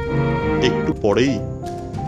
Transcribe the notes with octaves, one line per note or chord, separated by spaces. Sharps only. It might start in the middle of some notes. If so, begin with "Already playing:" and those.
Already playing: A#4
C#3 E3 A#3
G#2 D#3 A#3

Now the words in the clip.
একটু পরেই